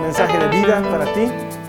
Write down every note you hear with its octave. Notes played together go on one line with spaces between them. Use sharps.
A#3
G#4
G#3
A4
G3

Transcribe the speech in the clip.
mensaje de vida para ti.